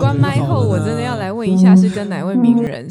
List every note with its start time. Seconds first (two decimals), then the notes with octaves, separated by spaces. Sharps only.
0.03 A#2
0.19 C#3
0.35 A#2
0.52 G#2
1.46 F#3
2.35 B3
2.42 A#3